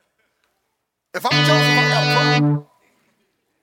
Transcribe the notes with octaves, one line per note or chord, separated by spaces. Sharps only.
D3 B3